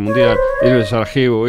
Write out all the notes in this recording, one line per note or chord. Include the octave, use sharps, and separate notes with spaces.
C#5
B4
C5
C#5
D#5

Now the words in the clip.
Mundial, es lo de Sarajevo,